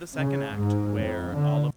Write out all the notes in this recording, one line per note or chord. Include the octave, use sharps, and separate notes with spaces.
C#3
G#2
F2
D3